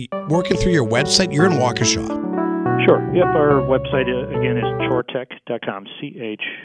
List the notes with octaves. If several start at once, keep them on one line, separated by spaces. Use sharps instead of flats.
G3 D5
C#5
A2 A4
G3 F#4
A2 F#4
A3 E4
D4
F#3
F#4
E4
B2 F#4
G4
C#2
F#4
C#2 C#5
G3 B4
B2 A4
G4
E4